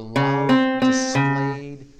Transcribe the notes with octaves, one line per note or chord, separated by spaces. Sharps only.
C#3
C4
C4
C#3